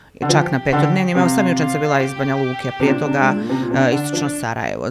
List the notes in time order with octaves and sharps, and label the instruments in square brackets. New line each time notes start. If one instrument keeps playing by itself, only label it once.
[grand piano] D3
[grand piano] F3 [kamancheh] G4
[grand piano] D3
[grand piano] C3 [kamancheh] F4
[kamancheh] F4
G4
[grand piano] C3
[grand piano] A#2 [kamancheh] D4
[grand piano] C3
A#2
A#2
C3
A#2
[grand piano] C3 [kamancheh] D4
[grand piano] D3
F3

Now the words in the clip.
čak na petodnevnim. Evo sam učenica bila iz Banja Luke, prije toga mm istočno Sarajevo.